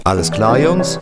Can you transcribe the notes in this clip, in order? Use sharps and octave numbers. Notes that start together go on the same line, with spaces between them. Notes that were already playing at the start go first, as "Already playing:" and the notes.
E2
D5
C3 E3 G3 C4 C#5
B4
C#5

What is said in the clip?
Alles klar, Jungs?